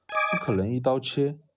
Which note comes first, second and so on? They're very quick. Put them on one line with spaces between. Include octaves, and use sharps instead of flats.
G#5 D#5 D6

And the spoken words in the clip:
不可能一刀切，